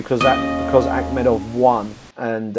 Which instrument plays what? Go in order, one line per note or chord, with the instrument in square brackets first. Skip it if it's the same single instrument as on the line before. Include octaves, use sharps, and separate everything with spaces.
[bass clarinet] D#2 [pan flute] C#4 [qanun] D#5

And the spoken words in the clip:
because because Akhmedov won, and